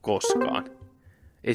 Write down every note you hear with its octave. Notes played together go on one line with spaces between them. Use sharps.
A#4
G4
B3
C5
C4